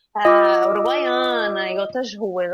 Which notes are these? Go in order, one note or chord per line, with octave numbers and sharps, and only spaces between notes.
F4 D#5 D6 E6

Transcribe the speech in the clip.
a Uruguaiana e outras ruas.